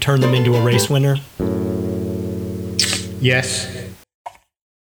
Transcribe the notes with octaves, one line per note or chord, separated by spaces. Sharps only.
E4 F4 A#4 C5 D5 D#5
B3 F4 A4
E4 B4 C5 D5 D#5 F5
G#2 A3 G4 B4
F#2 A2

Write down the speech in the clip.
turn them into a race winner. Yes.